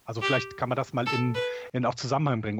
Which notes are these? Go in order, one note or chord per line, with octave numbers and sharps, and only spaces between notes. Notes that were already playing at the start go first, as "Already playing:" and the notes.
G4
A4
B4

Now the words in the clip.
Also vielleicht kann man das mal in, in auch Zusammenhang bringen.